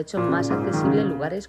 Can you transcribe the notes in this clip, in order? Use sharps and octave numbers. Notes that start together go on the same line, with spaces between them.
A#2
C#3
A#2
G#2
A#2
D#3
C#3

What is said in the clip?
hecho más accesible lugares